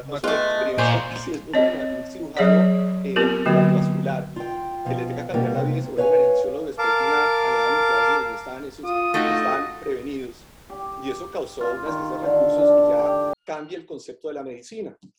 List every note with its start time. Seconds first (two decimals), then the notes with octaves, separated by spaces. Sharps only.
0.24 A3 B3 F4 G#4 D#5 F#6
0.78 A#2 C5 D5 G#5 C#6
1.54 C4 C#5 D#5
2.37 F#3 G#4 C#5 D5
3.16 B3 C4 F4 G4 A#4
3.46 D3 F#3 A#3 F#4
4.36 F4 G5
4.85 B2 F3 F5
5.34 B2 G3 A#3 F4
5.56 C3
5.97 B4 C#5 F5 G5 G#5
6.78 A#4 F5 A5 D6
8.84 F4 D#6
9.14 A3 D#4 F#4 D#5
10.70 G4
11.61 F4
11.86 D#3
12.23 D3
12.58 D4
12.99 G4